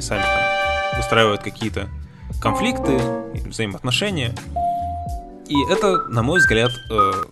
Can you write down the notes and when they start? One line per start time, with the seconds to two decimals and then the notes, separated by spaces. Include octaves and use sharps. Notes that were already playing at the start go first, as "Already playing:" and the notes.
0.16 D5 G5
2.45 C4 C#4 G#5 C6
2.84 A#3 E4 C#5 A5 D6
4.56 F5
5.55 B5
5.75 A4
5.94 E6
6.36 G6
6.66 G7
6.98 D#6